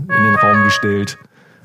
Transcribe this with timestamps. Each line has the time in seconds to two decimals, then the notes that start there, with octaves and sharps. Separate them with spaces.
0.11 C#5
0.36 D#5
0.54 C#5